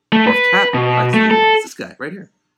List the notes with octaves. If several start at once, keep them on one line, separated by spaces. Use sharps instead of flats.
A3
B4
B2
A3
A4